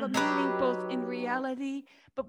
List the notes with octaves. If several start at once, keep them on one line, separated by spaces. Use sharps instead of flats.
F#3 D#4 G4 B4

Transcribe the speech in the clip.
mm-hmm. a meaning both in reality, but